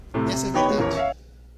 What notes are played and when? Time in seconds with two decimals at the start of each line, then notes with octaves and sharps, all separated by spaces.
0.14 A2 C3
0.33 C3
0.54 B3 D#4 G4 C#5 G5 B5
0.66 G#3 B3 C#5
0.78 D#1 A1 E3 A#4 C#5
0.95 C#5 E5 F5